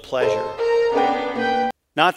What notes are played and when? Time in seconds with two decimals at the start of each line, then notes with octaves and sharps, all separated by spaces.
0.21 A4 C5 D#5
0.58 A#4 A#5
0.93 B3 C#4 D4 B4 G5
1.35 A#3 B4 G5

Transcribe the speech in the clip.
pleasure. Not